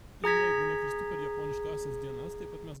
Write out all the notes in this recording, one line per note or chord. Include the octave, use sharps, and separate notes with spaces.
G#4 A#5 G#6 B6